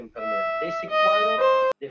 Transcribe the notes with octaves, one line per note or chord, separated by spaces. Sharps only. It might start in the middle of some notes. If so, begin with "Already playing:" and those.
E5
D#5
C5